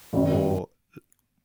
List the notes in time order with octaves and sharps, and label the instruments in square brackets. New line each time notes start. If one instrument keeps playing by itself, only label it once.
[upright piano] G#1 F#2 D#3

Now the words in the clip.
or